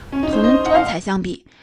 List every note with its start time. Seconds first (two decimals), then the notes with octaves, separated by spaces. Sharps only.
0.12 C#4
0.23 D#4
0.33 C5
0.44 D#5
0.66 F#5
0.75 F5